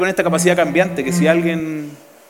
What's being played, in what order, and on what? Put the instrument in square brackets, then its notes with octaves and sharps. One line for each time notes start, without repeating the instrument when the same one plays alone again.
[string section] E3 [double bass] F3
[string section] E3 [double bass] F3
[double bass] E3 [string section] F3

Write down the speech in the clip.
con esta capacidad cambiante, que si alguien